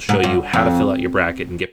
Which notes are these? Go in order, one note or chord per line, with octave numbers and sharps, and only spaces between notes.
G#2
G2
F2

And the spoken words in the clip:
show you how to fill out your bracket and get